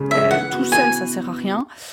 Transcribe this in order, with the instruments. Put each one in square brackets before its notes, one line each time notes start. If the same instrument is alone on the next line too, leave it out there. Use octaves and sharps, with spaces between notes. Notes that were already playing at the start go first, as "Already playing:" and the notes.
Already playing: [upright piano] C#3 G#3 C#4 G#4
[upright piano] G#3 C#4 G#4 [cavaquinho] E5
[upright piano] E3 [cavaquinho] F#5
[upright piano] B3 F#4
[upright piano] E3 [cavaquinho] G#5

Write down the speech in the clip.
Euh, tout seul, ça sert à rien.